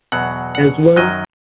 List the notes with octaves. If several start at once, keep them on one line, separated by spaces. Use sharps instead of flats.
E2 B2 F#3 F#5
F#5
F#2 D#3 F#3 D#5